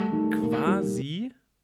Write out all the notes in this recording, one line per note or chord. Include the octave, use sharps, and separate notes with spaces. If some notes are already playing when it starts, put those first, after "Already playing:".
Already playing: G3 A3
D#3
A#3
G3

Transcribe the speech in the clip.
quasi